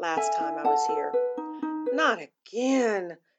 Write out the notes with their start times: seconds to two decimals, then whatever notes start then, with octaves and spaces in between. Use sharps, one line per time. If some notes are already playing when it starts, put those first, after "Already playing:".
0.16 A4 E5 G#5
0.40 E4
0.64 A4 F#5 A5
0.89 A4
1.13 B4
1.37 D#4
1.62 D#4
1.86 B4